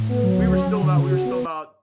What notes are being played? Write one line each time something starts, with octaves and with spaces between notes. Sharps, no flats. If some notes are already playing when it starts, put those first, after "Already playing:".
Already playing: A2
B3
F#3
D2
C#4
F#3
D3
C#3
F#4
B3